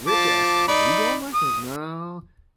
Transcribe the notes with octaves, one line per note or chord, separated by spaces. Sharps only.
F3 A5 D6
D#4 D5 B5
D#6